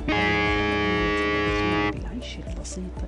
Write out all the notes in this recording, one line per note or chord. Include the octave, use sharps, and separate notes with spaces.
D#4 G#4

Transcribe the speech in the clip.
اليابانيين يتميزون بالعيش البسيط